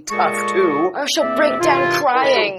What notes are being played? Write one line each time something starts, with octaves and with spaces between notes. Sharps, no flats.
A#2 G#3 G#4 A4 D#5 C#6
E2 A#3 C4 D5 E5
G2 B2 D#3 E4 F4
A2 A#4 D#5 B5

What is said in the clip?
tough too. Or she'll break down oh, Or crying.